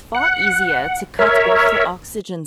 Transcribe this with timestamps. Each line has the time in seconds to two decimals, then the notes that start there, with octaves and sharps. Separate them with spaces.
0.15 F#5
1.19 A#4 C#5 E5